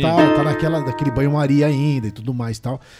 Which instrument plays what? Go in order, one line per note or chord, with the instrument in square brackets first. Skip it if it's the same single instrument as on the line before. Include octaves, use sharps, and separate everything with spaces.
[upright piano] D#4 [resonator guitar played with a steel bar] F4 A4 D#5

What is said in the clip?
tá, tá naquela, daquele banho-maria ainda e tudo mais e tal.